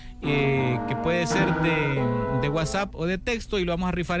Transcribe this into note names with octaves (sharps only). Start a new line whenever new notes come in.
C3 A#3 D4 E4 F#4
G#2 G#3 D4
F2 D#3 E3 D#4 A#4 B4
G#3 A3 C4 B4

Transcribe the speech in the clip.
eh, que puede ser de, de, WhatsApp o de texto, y lo vamos a rifar